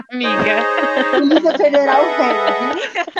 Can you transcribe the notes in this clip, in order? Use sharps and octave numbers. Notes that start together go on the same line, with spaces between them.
D#4 G#4 C5 C#5 D#5
G3
G#4 A4 B4 D#5 E5 F#5